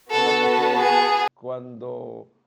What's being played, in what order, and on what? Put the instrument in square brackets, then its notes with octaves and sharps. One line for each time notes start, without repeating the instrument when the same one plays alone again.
[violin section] B3 F#4 B4 F#5 A5 [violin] A4
[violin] G#4